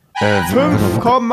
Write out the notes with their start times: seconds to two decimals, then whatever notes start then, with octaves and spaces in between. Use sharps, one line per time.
0.15 G5 G#5 A#5 B5 F#6
0.55 A2 F3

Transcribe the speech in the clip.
Äh, wo- warte mal, wo- 5,0.